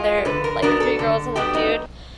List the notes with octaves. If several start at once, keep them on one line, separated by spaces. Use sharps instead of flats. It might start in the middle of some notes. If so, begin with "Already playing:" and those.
Already playing: G#3 F4
D3 B4
A#4
F#3 B3 D4 A#4
A4
D3
F#3 B3 D4 G4
D#4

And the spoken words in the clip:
They're like three girls and a dude.